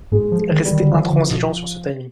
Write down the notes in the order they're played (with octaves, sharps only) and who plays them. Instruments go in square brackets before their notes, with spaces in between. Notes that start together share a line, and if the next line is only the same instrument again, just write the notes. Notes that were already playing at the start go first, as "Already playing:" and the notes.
[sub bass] G#2 [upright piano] G#3
[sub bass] F3
[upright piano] G#3
[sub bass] D#3
[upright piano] G3
[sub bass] D#3
D3
[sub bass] D#3 [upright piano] F3
[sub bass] D3
B2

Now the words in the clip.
rester intransigeant sur ce timing.